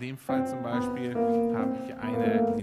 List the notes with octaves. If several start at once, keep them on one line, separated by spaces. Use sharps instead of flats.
C4
B3
A#3
C4
B3
A#3
A3
A#3